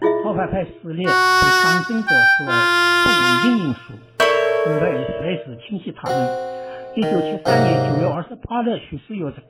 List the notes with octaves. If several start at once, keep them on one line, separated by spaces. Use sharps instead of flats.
E4 F4 G#4 D#5 E5
F#4
G5
F4
E4 A4 A#4 C#5 D5 E5 C#6 G6
C4 F#4
D#3
G#2 C3 F#3 A#3 F#5 A#5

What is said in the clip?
造反派势力被党政者视为不稳定因素，准备随时清洗他们。一九七三年九月二十八日，许世友